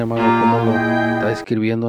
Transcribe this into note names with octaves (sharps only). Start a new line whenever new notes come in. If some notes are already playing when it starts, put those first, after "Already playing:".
A#2 F4 G4 A#5
E4 G#4 D#5 G5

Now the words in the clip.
hermano, cómo lo está escribiendo